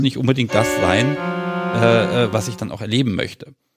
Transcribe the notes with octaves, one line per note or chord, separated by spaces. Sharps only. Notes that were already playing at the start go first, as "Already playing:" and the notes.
D4 F#4 C#5
F3 F#3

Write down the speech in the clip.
nicht unbedingt das sein, äh, äh, was ich dann auch erleben möchte.